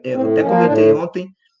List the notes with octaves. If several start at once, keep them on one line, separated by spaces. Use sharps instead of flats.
A2 C4
F3 A#3 C#4
A2 D4